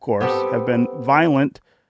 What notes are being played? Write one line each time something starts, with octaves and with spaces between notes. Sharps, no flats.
B3 C4 G4 A4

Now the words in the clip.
course, have been violent